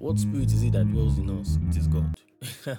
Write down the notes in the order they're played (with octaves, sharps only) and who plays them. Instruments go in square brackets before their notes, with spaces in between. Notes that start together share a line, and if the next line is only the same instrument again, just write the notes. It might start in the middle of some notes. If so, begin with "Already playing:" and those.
[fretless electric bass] G#2
A1
G#2
C#2
G2
D#2
F2
D#2